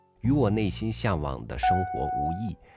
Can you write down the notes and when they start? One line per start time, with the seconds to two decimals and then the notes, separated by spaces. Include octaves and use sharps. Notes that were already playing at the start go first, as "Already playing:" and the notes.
0.25 A#1
1.63 F#5